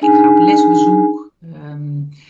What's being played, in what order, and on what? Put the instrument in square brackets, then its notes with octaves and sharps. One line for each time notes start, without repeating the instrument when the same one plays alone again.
[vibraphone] D4 D#4 G#4 G#5